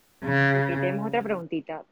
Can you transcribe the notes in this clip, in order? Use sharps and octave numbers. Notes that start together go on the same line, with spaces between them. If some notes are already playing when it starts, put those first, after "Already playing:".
C#3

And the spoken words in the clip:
Ok, tenemos otra preguntita.